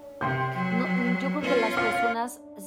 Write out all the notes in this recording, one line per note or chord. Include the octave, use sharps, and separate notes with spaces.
C3 G5 C6 G6
F#3
B3 C#4 F4
F5 F6 C#7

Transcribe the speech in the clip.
No, yo creo que las personas